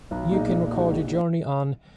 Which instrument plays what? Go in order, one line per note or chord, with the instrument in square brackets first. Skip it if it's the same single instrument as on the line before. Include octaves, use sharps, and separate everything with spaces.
[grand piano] B1
A#2 G#3 D#4
A#2
G#3 D#4 F#4
A#1